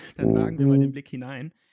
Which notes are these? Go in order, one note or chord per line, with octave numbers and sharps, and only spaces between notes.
A1
C#3